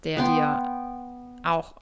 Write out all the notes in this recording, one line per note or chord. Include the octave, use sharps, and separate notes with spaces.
B3 G5 C6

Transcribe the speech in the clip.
der dir auch